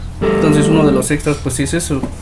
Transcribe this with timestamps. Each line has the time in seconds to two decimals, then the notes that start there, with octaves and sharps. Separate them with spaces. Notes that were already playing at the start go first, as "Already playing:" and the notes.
0.21 D2 G3 A4 A#4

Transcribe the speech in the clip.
Entonces uno de los extras pues sí es eso,